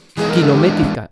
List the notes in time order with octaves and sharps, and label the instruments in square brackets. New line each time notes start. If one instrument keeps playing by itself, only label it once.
[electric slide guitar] E3 G#3 B3 D#4 [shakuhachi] G#4
[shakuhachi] A#4
A4
G4
D4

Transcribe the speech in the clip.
kilométrica,